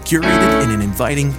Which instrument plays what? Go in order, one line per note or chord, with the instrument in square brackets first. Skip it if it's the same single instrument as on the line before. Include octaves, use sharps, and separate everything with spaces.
[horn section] D3 A3 [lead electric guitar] C#4 [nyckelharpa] E4